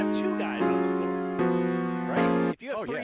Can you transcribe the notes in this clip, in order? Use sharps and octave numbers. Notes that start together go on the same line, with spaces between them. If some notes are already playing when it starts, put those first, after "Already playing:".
Already playing: G#3 D#4 F#4
F#3 C#4 F4 G#4
F3 B3 F#4
F3 A#3 C#4 F4 G#4